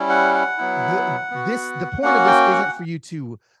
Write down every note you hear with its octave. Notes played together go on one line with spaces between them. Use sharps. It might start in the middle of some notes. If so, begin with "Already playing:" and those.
Already playing: G3 C#4 E4
F#5
F#5
F#3 B3 E4
B3 F#4
A#3 C#4 F#4 F#5
G5
F#5